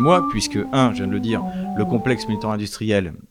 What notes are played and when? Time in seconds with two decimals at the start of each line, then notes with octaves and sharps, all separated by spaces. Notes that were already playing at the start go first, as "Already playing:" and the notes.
Already playing: D6
0.10 C#4
0.27 D4
0.35 D#4
0.44 D4
0.53 C#4
0.61 C4
0.78 B3
1.29 B3 B5
1.40 F#3 F#5
1.52 F#3
1.63 G3 F#5
1.74 F#3
1.85 F3
1.96 A3 G5
2.10 G#5
2.14 A5
2.31 A#5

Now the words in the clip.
mois, puisque, un, je viens de le dire, le complexe militaire-industriel,